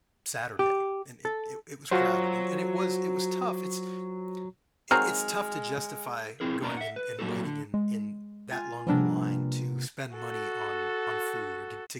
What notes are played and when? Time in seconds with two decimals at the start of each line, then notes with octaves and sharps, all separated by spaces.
0.59 G4
1.25 A4
1.91 F#3 F4 F#4 C5
4.91 D#3 F#3 G#3 C4 F#4 G#4 A#5 F6
6.40 C4 E4 G#4 A#4
6.62 A#3 C#4 D#4 A#4 D5 A#5
6.77 E5 F#5
6.96 B4
7.19 F#3 A#3 D#4 F#4 A4
7.45 D3
7.74 G#3
8.51 F4 G#5 A6
8.87 C3 F3 G3 A#3 B3 D4
10.16 F#4 A4